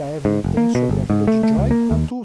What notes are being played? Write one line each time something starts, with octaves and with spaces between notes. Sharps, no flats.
G#2
F1
A#3
B2
G1
G#2
A3
A3
C#2
A#3
D#2